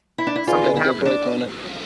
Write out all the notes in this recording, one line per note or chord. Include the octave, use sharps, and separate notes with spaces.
E4
D4
E4
F4 G#4 B4 D5 G#5
E4
D4